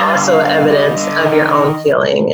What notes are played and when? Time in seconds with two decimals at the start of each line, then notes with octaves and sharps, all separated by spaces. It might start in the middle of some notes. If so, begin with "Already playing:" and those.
Already playing: G2 F5
0.15 D3
0.43 G2
0.70 G3 D#5
0.97 D3
1.24 D#3
1.52 D#3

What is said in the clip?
also evidence of your own healing